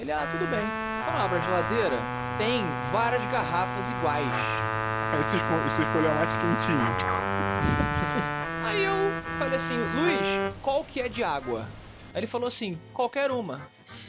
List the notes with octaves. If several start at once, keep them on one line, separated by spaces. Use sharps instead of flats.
E3
A3
B2
A2
B2
A2
F#2
G2
D3
E3
E3
G3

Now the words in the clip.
Ele, ah, tudo bem. Quando eu abro a geladeira, tem várias garrafas iguais. Aí você, esco- você escolheu a mais quentinha. Aí eu falei assim, Luiz, qual que é de água? Aí ele falou assim, qualquer uma.